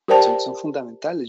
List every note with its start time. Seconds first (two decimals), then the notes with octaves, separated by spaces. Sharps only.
0.08 G4 A#4 C5 D5 G5 A5